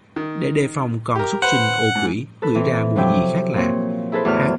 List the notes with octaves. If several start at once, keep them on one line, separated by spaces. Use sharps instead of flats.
D#3
G4 A#4
B4 C5 F#5
G#2
A4 B4
E3 C4
C3 F3 F#3 E4 G5
A#2 C4 C#5
E4 G#4 A4 B4 C5
E2 A2 F#4 C5 C#5 F6